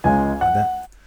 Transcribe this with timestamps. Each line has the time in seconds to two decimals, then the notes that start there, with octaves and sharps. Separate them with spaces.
0.04 C#2 C#3 G#3 G#5
0.41 F#5